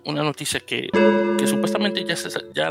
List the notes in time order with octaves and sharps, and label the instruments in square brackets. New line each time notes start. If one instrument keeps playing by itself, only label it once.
[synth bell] G#3 F4 A4 C#5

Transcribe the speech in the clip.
una noticia que, que supuestamente ya,